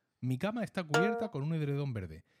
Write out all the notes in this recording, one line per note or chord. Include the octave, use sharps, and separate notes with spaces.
A#3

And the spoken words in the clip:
Mi cama está cubierta con un edredón verde.